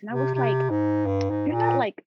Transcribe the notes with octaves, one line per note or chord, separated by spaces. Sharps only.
C3
C3
G#2
G2
G#2
G#2
A#2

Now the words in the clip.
and I was like, you're not like